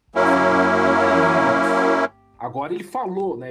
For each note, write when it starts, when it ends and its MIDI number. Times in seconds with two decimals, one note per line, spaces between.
0.15 2.05 42
0.15 2.05 54
0.15 2.05 58
0.15 2.05 61
0.15 2.05 64